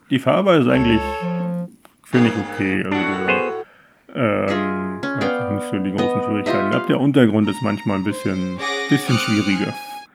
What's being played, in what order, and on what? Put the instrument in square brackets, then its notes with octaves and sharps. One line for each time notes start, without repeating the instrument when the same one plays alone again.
[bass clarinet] C#2 [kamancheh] A4 C#5
[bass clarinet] F3
[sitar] G2 A#3 G#4
[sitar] A2 F#4 [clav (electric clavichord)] D4
[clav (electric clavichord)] B3 G#4 C5
[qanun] F4 G#4 D#5 E5
C#4
B3 D5 F5 G5
B3 D#5
F4 G4 D#5 E5
F5
[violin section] A#5
C5
C#4 G#4 F#5 D6 A#6
C4 D6 D#6 F6 F#6 C#7
G#5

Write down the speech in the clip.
Die Fahrweise eigentlich, finde ich, okay. Also da ähm, war jetzt noch nicht so die großen Schwierigkeiten gehabt. Der Untergrund ist manchmal ein bisschen, bisschen schwieriger.